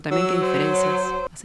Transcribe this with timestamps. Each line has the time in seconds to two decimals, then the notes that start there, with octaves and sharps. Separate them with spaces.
0.11 F#3 E6
0.42 C5